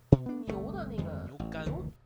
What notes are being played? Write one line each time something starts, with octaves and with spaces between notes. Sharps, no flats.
B2
B3 D4
G1 C2 C#3 A3
G1 F2 D#3 G#3
A1
F1 D2 D#3 E3